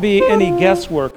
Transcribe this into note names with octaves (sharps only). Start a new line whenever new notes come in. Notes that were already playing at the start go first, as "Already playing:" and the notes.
C5
A4
F4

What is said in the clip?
be any guesswork